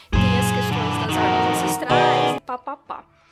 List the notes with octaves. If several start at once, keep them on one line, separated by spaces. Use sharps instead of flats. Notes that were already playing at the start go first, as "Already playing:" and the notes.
F#2 A#2 G#4 C5
D3 E3
F2 D#3 D#4 F#4 A#4
B2 D#3 G#4 D5